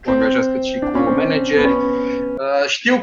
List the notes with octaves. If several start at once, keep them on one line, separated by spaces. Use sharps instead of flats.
C4
D4
C#4
C4
B3
C#4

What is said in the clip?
cu angajați cât și cu manageri. Știu